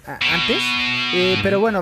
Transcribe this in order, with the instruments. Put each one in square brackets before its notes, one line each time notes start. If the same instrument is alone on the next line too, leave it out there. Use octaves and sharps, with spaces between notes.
[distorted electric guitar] B2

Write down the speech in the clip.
a- antes. Eh, Pero bueno,